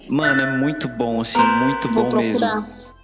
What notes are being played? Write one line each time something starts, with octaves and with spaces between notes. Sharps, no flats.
E5 F#6 A6
B3 A#4 C5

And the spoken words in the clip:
Mano, é muito bom, assim, muito Vou bom procurar. mesmo.